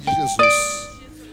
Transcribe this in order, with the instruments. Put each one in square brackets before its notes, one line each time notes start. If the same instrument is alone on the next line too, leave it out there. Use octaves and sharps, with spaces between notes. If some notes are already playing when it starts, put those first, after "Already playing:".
[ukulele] G5
[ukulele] D5 [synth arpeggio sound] D#6 D7